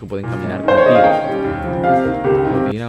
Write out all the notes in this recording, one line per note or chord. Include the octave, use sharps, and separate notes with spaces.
A#2
G#3 C#4
D#3 C5
C#5
A#3 C#4 G#4 D#5
F5
D#3 G5
G3 C#4
D#2
C#3 F3
C3 F5
D#3 A#3
C#2 G4
C3 D#3